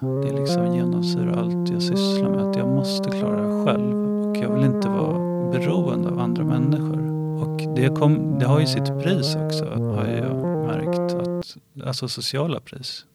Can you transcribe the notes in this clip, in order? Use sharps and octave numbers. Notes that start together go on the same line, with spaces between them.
C3
C#3
C#3
F3
G3
G#3
G#3
G#3
G3
D#3
F3
D#3
C#3
C3
C#3
C#3
C#3
D#3
A#2
G#2
A#2
C3
F3
D#3
F3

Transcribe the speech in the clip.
Det liksom genomsyrar allt jag sysslar med. Att jag måste klara det själv. Och jag vill inte vara beroende av andra människor. Och det, kom, det har ju sitt pris också, har jag märkt. Att, alltså sociala pris.